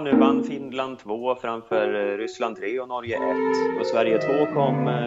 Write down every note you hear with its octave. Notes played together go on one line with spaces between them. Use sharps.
A#3 C4 D4 D#4 A#4
F#4
C4 G4 A4 A#4 B5
F#4 C5
D#3 D#5 E5
D3 A3 B3 D4 F5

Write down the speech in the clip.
nu vann Finland 2 framför Ryssland 3 och Norge 1. Och Sverige 2 kom,